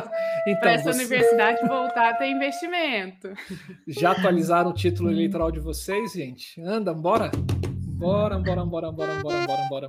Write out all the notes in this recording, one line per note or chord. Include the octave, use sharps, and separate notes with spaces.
E5
A#4 F5
G#4
F#3
G#5
G2
G3
B1
B5
F1 F#2 C3
G2 D3 F3 G#3
E2
A#1 G#2 E3
G4
F4
G5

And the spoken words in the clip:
então, Para essa você... universidade voltar a ter investimento. Já atualizaram o título eleitoral de vocês, gente? Anda, bora? Bora, bora, bora, bora, bora, bora, bora,